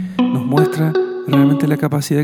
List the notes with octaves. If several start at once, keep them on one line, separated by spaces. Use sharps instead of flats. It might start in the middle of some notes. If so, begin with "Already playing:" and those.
Already playing: F#3
B3
F#4
F#4
C#4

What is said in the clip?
Nos muestra realmente la capacidad